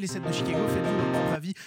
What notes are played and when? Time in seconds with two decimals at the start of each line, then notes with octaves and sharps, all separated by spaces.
0.09 C3
0.23 F3 A#3 D#4
0.38 C3
0.53 F3 A#3 D#4
0.68 C3
0.84 F3 A#3 D#4
0.99 C3
1.13 F3 A#3 D#4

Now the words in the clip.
les sets de Chicago faites-vous votre propre avis.